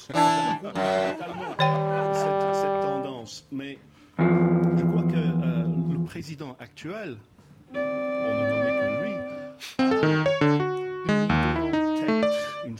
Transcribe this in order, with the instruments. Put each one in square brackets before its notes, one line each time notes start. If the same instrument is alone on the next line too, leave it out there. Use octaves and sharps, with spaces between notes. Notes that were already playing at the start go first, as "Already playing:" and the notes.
[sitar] E3 D4 E4
F#2
[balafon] D#3 C#5 G5 [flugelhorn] G3
[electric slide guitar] E2 F3
[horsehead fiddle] C4 D5
[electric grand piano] C4
A4
D#3
C#5
D3
F#4
G#3
D#2
E4
D#4
A3
D5